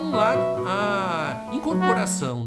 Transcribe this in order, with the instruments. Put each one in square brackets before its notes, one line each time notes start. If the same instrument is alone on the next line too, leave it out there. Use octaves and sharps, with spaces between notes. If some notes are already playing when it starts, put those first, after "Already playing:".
Already playing: [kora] F#3 C#4
[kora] B2 [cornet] E5
[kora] B2
B2
A3
A3
A3
B3
F#3
[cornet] F#4
[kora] F#3